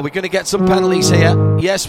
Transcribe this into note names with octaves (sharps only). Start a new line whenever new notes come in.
F#3
G#2 D#3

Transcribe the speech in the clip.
we're going to get some penalties here. Yes,